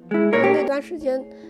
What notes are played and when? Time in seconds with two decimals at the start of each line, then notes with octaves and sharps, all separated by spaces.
0.11 G#3 E4
0.33 A#2 A#4 C#5
0.44 G4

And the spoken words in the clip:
就那段时间，